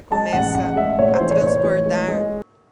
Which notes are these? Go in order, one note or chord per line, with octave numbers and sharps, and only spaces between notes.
G#3 A5
A1 F#5
A1 F#5
G#3 E5
A2 C#5
C5
E3
C#5
A2 C#5
E3
G#3
G#3